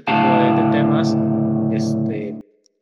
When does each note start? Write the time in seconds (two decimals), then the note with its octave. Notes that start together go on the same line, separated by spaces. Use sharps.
0.08 C#2 A2 D3 A3 F5 A5